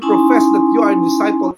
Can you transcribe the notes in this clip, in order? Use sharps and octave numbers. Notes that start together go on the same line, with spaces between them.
C#4 D#4 E4 G#5 A5 C6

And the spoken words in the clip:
profess that you are a disciple